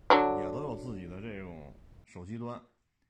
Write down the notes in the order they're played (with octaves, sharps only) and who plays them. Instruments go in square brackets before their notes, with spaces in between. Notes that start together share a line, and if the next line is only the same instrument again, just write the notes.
[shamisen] D3 F#3 D4